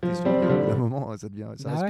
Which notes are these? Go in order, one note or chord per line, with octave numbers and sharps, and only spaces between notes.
F3
G3 C4
F3
D3 G3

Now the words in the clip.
tes- au bout d'un moment, ça devient, ça, Bah reste, ouais.